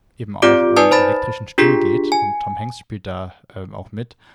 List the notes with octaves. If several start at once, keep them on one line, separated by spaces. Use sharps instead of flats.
C4 F4 G4 D5 D6 D7
D#4 B4 D5 G#5 A5 D#6
C5 A5 B5 A6
D4 F4 G4 G#4 B6
G#5